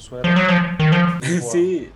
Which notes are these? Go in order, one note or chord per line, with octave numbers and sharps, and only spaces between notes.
F3
F#3
F3
D#3
F3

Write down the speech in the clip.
suero. sí,